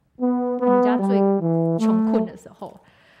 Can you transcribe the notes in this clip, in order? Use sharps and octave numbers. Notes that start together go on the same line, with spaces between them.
B3
B3
G3
E3
A3